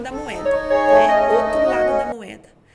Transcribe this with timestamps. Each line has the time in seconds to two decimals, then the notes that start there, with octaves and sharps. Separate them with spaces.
0.13 A4
0.32 D#4
0.45 C#5
0.52 D#4
0.70 G#4 C#5
0.90 A3
1.09 C#4 D#5
1.28 A3
1.46 D#4
1.66 F#4
1.85 C#4